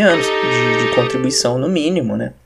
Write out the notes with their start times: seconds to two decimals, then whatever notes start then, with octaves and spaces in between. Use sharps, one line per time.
0.10 D#4 G4 A4 D#5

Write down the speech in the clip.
anos de, de contribuição no mínimo, né?